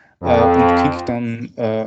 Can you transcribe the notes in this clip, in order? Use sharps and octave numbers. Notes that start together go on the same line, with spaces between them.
F2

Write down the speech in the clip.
äh, und kriegt dann